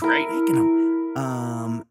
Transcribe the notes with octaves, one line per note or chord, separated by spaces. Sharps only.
E4 A#4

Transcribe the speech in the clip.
great. Twickenham. Um,